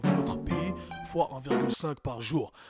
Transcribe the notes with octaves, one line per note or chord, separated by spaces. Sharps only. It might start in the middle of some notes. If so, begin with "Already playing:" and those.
D3 F#3 G3 A3 A#3 C#4
E2 F3 D5 C6
G5
G#3 A3 B3 F4 F#4 A#4